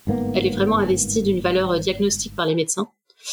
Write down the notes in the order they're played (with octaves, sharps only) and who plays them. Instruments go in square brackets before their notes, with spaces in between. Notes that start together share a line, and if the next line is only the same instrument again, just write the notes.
[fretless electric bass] G1 G#2 A#3 B3